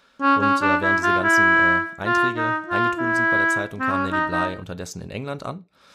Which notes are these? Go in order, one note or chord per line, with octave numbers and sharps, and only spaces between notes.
C#4
C#4
D4
E4
F4
E4
F4
D#4
F4
E4
C4
C#4
D#4
D#4